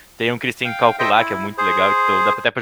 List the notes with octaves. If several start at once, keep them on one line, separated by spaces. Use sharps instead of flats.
F5 G5
A4 C5 D#5 E5 G5
E4
G#4 C5